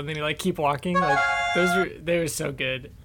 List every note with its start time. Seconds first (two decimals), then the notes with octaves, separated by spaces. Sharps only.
0.95 C#5
1.02 F#5
1.09 G#5
1.16 F5